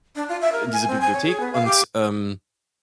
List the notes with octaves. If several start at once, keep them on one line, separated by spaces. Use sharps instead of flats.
D4
F4
E5
A#4
G#5
C4
G#5
C#5
G#4
B3
F5
G4